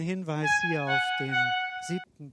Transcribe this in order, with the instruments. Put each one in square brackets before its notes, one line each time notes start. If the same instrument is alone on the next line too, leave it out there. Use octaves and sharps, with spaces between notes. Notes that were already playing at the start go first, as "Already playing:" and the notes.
[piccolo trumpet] G#5
F#5
F#5